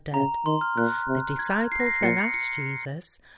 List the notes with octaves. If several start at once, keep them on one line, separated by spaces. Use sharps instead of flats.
C#3 A#5
D#3 C6
F6
A#2 F#6
C3
G#6
C7
A#6
C7
A#2 C#7
C#7
C#7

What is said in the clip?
dead. The disciples then asked Jesus,